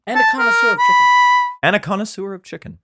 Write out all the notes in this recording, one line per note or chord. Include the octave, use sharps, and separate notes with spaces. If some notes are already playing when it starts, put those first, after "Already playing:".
A5
A#4
B5